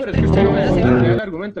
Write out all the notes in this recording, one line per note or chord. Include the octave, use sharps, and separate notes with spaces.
D#1 D#2
F#3 G3
D3
F#1 F3
B2
A#2